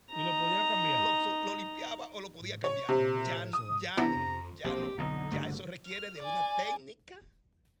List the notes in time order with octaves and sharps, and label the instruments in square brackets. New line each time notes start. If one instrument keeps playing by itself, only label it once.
[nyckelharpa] D#4 A#5
[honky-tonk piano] C#5
C3
D#6
[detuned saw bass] C2 [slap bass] C3 [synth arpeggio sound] B3 D4 E4 [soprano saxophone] A#5
[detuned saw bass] F2
[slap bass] A#1 B2 [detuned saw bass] C4 [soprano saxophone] G4
[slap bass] B1 F2 [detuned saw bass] D3 [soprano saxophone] D#4
[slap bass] F#1 G2 A3
[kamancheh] F6
D5 G#5